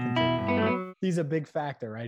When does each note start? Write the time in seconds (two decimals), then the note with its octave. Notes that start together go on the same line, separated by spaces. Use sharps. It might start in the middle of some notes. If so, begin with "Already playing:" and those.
Already playing: B2
0.16 E4
0.39 G2
0.48 B3
0.57 A3
0.62 F#3 B3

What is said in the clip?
continue. He's a big factor, right?